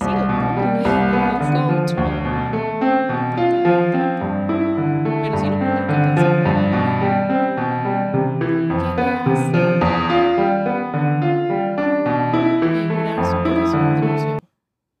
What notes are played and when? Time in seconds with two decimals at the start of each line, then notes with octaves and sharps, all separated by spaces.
0.01 C2
0.29 B2
0.57 G3
0.85 C2
1.13 B3
1.40 D3
1.69 F3
1.97 D2
2.25 B2
2.53 A3
2.81 C4
3.09 B2
3.37 F4
3.65 F3
3.93 C4
4.21 G2
4.49 E4
4.77 D3
5.05 A3
5.33 G2
5.61 C4
5.89 D3
6.17 F3
6.46 G2
6.73 B2
7.01 G3
7.30 C4
7.57 B2
7.85 G3
8.14 C3
8.41 E3
8.70 F2
8.98 B3
9.26 C3
9.54 F3
9.81 E2
10.10 F4
10.38 G3
10.66 B3
10.94 D3
11.22 F4
11.50 G3
11.78 D4
12.06 B2
12.33 E4
12.62 E3
12.90 A3
13.17 F2
13.45 E4
13.73 D3
14.02 A3